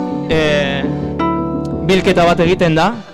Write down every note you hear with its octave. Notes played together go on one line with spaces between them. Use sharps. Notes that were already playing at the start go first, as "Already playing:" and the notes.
Already playing: F#3 B3 D4
D3
D2
F#3
B3
D3
D2
F#3 E4
B3
D3
D2
F#3
B3
D3
D2